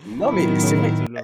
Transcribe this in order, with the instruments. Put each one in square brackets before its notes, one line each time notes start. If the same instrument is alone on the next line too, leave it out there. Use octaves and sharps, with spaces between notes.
[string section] A2 D#3 F#3 B3 E4